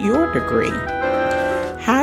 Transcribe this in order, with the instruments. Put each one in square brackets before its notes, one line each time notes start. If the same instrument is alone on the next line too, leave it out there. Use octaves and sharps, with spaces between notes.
[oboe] G#4
D#4
G5
[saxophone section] F3 D4 C5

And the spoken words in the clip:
your degree. How